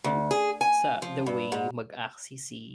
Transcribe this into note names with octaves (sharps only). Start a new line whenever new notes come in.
D2
G#4
G#5
F3
G2
G#2